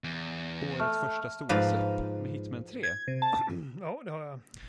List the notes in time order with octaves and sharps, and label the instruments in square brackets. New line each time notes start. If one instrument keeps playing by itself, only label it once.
[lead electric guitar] E2
[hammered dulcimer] A3 [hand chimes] F6
[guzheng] G#2 F3 B4 F5
[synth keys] G#6
C3
A5